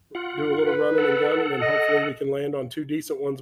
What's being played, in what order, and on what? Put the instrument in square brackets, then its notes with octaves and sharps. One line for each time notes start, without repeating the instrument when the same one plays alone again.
[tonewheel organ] F4 F#5
[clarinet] B4
[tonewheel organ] A4 F#5
[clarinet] D#5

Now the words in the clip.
do a little running and gunning, and hopefully we can land on two decent ones